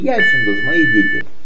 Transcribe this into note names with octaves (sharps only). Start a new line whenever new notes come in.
A6 C#7 F#7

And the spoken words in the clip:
я этим буду, мои дети,